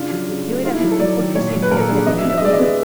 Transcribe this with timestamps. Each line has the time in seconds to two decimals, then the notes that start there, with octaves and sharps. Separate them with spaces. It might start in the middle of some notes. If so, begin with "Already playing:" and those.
Already playing: C#3 D4 F4
0.11 F#3
0.29 C#3
0.47 A3
0.65 D#4 F4
0.74 E4
0.82 F#3
0.91 A4
1.00 F#3 D5
1.18 D#3
1.35 A#2 C#5
1.53 F#3
1.62 B4
1.70 A#2 A#4
1.80 A4
1.89 D4 G#4
2.06 B3 D#5
2.18 E5
2.24 B3
2.30 E5
2.38 D#5
2.41 G#3 D5
2.53 D#5
2.59 B3